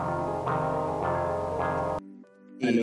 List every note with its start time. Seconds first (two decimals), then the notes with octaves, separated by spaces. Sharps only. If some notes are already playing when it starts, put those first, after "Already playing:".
Already playing: F2 C3 D#3
0.08 F4
0.27 G#4
0.46 F2 C3 D#3 A#4
0.74 A#4
0.88 G#4
1.01 F2 C3 D#3 F4
1.15 G#4
1.52 A#4
1.59 F2 C3 D#3 G#4